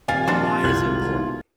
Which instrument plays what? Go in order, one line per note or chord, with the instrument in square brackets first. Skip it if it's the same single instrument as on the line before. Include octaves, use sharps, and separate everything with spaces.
[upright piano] D#1 [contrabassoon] C3 [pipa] F4 F5 G#5
[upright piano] A#2 F3 [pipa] D4 F#4 [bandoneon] F4
[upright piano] C2 G#6 F#7
[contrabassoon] G#1
B1